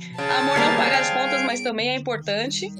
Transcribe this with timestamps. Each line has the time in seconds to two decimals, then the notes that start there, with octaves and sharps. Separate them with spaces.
0.18 C#3 A5 A6
0.56 G3 A#3 B3 C5 F5 G#5
0.93 G5
1.27 D7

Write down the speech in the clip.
Amor não paga as contas, mas também é importante.